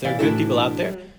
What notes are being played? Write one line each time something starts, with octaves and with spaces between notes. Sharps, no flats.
E3 D5 F5
A2 E3 D4 E4 F#4 A4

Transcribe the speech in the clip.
There are good people out there Mm.